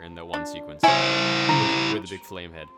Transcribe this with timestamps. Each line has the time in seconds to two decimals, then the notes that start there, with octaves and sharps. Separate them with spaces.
0.33 D4
0.84 E4 C5 C#5 E5 G#5
1.49 A#5